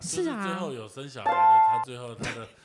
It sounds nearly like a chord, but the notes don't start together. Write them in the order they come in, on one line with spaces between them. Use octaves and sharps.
A5 F5 C5